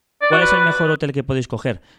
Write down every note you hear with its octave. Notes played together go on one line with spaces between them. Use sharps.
D5
F#4
B4